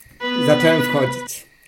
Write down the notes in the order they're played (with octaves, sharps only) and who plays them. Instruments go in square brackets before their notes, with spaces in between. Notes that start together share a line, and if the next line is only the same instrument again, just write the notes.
[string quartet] B3 [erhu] B4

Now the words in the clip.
zacząłem wchodzić.